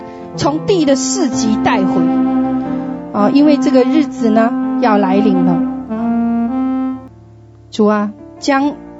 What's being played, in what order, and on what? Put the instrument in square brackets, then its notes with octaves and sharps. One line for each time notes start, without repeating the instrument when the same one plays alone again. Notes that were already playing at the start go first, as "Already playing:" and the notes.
[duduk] E3
D3
E3
C4
C4
C4
C4
C4
A3
A#3
C4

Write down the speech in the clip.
从地的世极带回，啊，因为这个日子呢要来临了。主啊，将